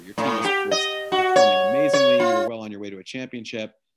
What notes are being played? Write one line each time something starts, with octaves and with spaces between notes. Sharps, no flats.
A2
G4
D#5
F#4
C#5
C#5
F4